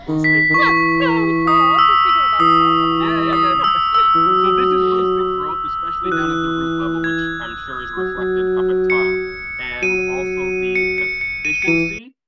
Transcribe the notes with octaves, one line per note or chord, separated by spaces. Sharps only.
D#3
B6
D#3
E3 C#6
D#6
E6
E6
E3 D#6
D#6
E6
E6
E3
F#3
F#3
E3 F#6
G#6
F#3
F#3
C#7
F#3 D#7
C#7
C#7
C#7
D#7
C#7
E3 D#7